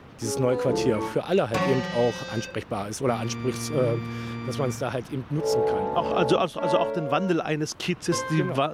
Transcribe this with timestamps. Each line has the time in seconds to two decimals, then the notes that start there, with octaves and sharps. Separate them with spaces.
0.22 C#4 G#4
0.51 B3
0.67 D2 A2 F3 D4
0.95 A2 A#5 C#6 C#7
1.54 F#3 C5 A5
3.09 A#2 D6
5.34 D2 B2 D3 A3 C#4
6.57 A3 D4 A#4 C#5 E5
6.96 A#4 C#5 F5
8.12 C5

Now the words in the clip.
dieses neue Quartier für alle halt eben auch ansprechbar ist oder anspricht, äh, dass man es da halt eben nutzen kann. Auch, also, also, also auch den Wandel eines Kiezes, genau.